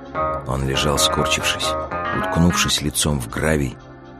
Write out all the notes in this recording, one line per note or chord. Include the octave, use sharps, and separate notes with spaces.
D#2 D#3
F2 F3
D#2 D#3
F3
D#2 D#3
F2 F3
D#2 D#3
F2 F3
A#3
G#3
F#2 F#3
G#3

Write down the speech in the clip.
Он лежал, скорчившись, уткнувшись лицом в гравий,